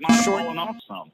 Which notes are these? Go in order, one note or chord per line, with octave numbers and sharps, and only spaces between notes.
A#3